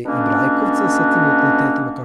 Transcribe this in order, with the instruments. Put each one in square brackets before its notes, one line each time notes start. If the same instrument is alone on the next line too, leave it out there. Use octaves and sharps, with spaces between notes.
[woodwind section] B2 D3 A#3 C#4 D4